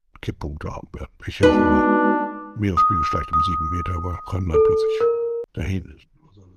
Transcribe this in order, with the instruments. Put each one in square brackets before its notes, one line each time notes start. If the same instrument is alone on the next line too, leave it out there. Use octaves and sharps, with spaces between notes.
[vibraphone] G#3 B3 F#4 [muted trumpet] D4 [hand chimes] D#4 [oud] B4
[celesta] D#6
D#6
A4
A#4